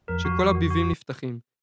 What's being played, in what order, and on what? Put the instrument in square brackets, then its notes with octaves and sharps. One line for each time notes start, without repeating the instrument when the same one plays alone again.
[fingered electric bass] F2 [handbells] A#4
[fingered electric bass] F2 [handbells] F#4
[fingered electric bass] F2 [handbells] F#4
[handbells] F#4
F#4